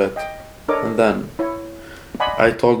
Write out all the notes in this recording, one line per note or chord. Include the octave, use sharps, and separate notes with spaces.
D#5 G5
D4 A4 A#4 C#5 D#5 D6
E4 C#5
D5 D#5 F#5 G#5 B5 C6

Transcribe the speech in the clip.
it and then I told